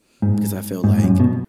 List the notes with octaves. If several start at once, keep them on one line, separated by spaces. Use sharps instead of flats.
G#2
G#2
G#2
F#2
B2